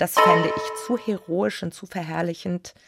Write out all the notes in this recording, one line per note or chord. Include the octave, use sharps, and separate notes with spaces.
A4 D#5 B5 C6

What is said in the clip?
Das fände ich zu heroisch und zu verherrlichend.